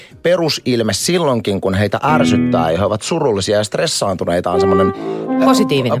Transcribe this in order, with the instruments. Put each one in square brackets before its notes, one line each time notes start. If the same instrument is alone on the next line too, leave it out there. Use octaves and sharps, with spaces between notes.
[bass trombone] E2 [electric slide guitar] B2 B3
[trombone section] G4
A1
C4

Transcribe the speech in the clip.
perusilme silloinkin, kun heitä ärsyttää ja he ovat surullisia ja stressaantuneita, on semmoinen äh, Positiivinen.